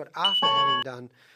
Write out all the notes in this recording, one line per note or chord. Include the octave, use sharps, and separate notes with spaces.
F#7
C#5 A5